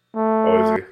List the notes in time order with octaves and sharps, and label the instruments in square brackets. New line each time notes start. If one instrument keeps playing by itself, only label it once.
[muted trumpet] A3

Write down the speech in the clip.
Oh, is he?